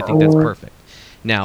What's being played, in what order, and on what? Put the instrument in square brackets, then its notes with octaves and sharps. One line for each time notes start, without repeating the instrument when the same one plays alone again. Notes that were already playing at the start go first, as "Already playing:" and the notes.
[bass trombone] D#3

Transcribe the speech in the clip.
think that's perfect. Now,